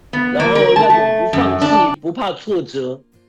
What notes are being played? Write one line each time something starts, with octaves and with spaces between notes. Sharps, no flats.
B3
A#3
A#4
A5
A3
F#2
D4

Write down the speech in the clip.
然后要永不放弃，不怕挫折。